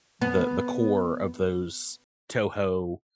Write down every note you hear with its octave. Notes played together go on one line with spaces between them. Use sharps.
B3